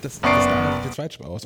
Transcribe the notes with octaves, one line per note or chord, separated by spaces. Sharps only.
F#1 B3 D5 C#6 C7 D7